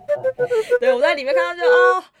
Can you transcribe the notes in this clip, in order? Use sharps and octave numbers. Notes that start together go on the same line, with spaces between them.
D5
C5
B4
B4
A4
B4
C5
D5
C5
B4